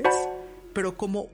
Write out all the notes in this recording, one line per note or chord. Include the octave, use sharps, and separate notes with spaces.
F#4 C5 D5 F#5 A5 B5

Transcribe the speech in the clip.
es, pero como